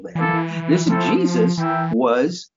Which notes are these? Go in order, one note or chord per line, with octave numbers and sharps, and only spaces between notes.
E3 A#3 E4 A4
E3
F3 A3 C4 E4 A4
E3 E4 A#4 E5 G5